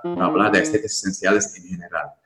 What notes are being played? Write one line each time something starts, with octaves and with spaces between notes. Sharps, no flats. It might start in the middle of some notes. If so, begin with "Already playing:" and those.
F3
F2
D#3